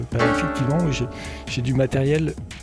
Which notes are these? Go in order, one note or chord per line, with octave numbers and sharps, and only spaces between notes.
A3 C#4 D4 G4 A4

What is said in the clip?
ben, effectivement, j'ai du matériel